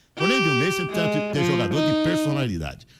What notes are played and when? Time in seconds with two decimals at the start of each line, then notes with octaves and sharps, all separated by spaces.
0.18 G4
0.90 G#3
1.36 F3
1.75 D#4